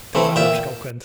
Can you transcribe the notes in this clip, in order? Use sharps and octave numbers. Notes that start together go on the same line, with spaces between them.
E3 A3 C4
A#2 E5 G5